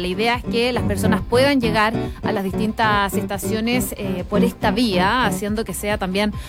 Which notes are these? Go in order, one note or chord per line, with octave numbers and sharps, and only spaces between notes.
D3 G3 C4
D3 G3 C4
F#2 D3 F#3 B3 F#4
F#2 D3 F#3 B3 F#4
A2 E3 B3 E4
A2 E3 B3 E4
B2 A3 D4 F#4
B2 A3 D4 F#4
B2 F#3 A3
B2 F#3 A3
A2 G3 D4 F#4
A2 G3 D4 F#4
D2 C3 G3
D2 C3 G3
D2 C3 F#3 B3
D2 C3 F#3 B3
E2 D3 F#3
E2 D3 F#3